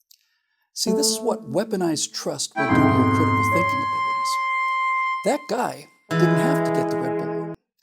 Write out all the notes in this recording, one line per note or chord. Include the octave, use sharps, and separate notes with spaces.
A3
A3 E4 G5
F2 G#2 B2 C6
C#5
E3 G#3